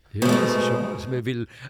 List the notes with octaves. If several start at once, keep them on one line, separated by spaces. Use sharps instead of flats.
G#2 B2 G#3 A3